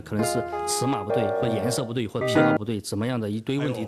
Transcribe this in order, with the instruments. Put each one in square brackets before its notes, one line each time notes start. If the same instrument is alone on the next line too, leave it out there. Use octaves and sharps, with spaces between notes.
[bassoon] G#3 [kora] F4 F5
[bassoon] G#4
[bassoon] F#2 [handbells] A#4 D5 G5
[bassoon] D#4 [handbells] G4 B6
[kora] D#3 B4 [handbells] A#3 C4 F6